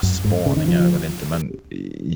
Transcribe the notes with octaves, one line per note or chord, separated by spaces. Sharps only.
F#2
G#2
C#3
D#3
F3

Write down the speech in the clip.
spaning är det väl inte. Men